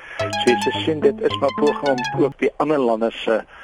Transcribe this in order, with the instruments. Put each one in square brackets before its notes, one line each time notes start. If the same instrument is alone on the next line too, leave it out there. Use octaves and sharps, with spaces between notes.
[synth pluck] G#2 E5
G#5
G#2 G#5
A5
G#2
A3
G#2 C6
C6
A3
A5
C#3 F#5
A5
G#5
C#3